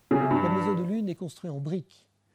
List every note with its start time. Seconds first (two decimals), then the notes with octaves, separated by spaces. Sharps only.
0.11 C#3
0.21 C3
0.31 G2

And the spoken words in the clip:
La maison de lune est construite en briques.